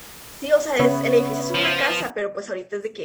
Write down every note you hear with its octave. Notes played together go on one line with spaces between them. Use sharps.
C#3 B3 C#5 E5 B5
F3